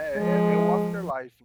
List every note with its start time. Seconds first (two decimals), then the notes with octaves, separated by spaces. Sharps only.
0.16 F3 G#3